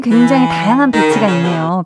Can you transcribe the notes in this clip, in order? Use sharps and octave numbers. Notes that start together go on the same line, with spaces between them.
E3
D#3
C#3
C#3
B2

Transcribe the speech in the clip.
굉장히 다양한 배치가 있네요.